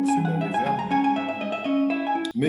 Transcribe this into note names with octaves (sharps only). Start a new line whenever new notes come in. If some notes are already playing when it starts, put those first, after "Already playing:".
Already playing: C#4
G#5
E3
F#5
G#2 E5
G#5
G#3 G#5
A#5
C#4 G#5
G#5
G#2 E5
E5
G#2 D#5
E5
C#4 D#5
E4 E5
G#5
E4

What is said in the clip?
le fait d'aller vers, mais, mais